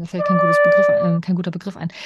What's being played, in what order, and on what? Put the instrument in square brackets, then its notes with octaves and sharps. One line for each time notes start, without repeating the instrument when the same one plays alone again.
[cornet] D5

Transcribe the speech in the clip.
mir fällt kein gutes Begriff, äh, kein guter Begriff ein